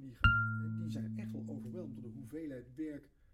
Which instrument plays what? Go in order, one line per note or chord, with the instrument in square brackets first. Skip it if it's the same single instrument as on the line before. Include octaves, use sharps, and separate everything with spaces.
[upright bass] A2 [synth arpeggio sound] F6